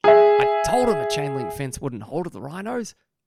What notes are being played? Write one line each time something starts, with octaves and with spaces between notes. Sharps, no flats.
G#4 E5